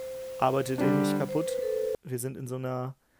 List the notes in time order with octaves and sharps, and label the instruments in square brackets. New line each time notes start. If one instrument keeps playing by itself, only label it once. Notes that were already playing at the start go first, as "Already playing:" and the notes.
Already playing: [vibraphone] C5
[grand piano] D3 G3 D4
[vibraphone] C5
B4
A4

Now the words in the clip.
arbeite dich nicht kaputt. Wir sind in so einer